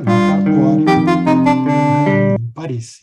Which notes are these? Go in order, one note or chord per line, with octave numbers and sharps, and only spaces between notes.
G2 F4
D#3
F2 G4
F4
C3 D#4
D4
D3 D4
G3